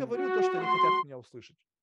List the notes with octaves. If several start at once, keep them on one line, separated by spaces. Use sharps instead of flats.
F#4
C6